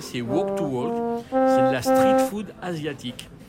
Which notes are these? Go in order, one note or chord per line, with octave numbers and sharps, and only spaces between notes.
G3
A#3
C4
C4